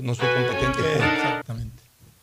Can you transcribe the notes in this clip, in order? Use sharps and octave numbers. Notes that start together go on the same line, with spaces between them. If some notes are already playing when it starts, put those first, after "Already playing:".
F#4 A4 B4 G#5
C#4 C#5
D4 D#4 A4 A#4 F#5 A5